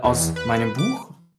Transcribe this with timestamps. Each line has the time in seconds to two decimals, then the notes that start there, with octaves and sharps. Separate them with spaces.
0.04 E2
0.36 B4
0.79 D6